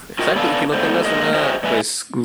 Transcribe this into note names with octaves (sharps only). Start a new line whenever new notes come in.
F4 F#4 A#4 D#5 G5
B3 C#4 D4 A4 F5
A2 D3 G#3 A3 B3 C5
F#3 G#3 A#3 G#4 A#4 D#5
F#4 G#4 C5 D#5 E5 G5
A#2 G#3 B4 E5 G#5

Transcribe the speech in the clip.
Exacto, y que no tengas una, pues